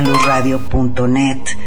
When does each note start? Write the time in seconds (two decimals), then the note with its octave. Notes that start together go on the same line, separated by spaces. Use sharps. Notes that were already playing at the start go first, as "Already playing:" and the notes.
0.05 B4
0.14 C6
0.23 D#6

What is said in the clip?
luz net